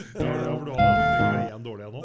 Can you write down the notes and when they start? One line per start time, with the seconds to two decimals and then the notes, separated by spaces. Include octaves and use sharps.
0.20 B2 D#3
0.78 C2 G#2 F5
0.96 D#1 A3
1.19 G#2 B2 D#3